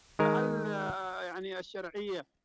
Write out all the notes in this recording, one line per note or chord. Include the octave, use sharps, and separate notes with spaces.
D#3 G#3 A#4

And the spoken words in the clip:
هل يعني الشرعية